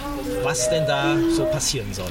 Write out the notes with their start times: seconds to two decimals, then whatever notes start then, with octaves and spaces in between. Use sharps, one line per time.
0.04 D4
0.24 B4
0.58 D#5
1.01 E4
1.39 D#5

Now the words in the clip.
was denn da so passieren soll.